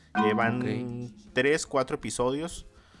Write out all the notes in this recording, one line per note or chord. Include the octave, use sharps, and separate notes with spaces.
G#3 A3 E4 F#5 B5 C6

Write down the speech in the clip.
Van Ok. 3, 4 episodios.